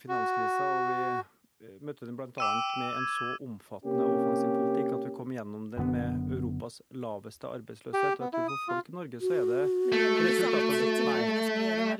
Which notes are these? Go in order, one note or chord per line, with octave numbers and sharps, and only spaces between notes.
F#4
G5 D6 E6 D#7
G#6
C3 A#3 C#4 G4
F#1 F#2 D3 B3
G4
B3
E4
D#6
F4
F#4
A3